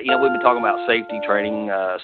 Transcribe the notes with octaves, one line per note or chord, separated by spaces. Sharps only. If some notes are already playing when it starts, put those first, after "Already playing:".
F4 A4 F5 F6
D4